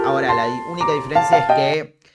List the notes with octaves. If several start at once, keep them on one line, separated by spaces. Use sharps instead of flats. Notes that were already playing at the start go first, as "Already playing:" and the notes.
Already playing: F4 G4 A4 A#4 A5
A5 C6
A#5 D6
F5 A5
F5 A5
D#5 G5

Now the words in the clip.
Ahora, la única diferencia es que